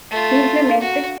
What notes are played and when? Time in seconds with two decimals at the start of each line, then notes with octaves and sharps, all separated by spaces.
0.10 A3 F4
0.80 F#4